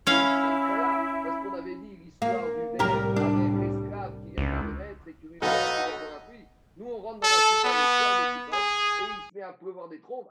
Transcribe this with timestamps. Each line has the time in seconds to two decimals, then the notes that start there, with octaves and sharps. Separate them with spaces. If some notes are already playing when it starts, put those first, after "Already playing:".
0.07 C#4 E4 F5
2.22 A#3
2.79 C2 A2 G3 G4 A#4
3.16 D4
4.38 C#2
5.42 B1 D#4 A4 B4 F5 F#5
7.23 A4
7.64 B3
8.52 G#4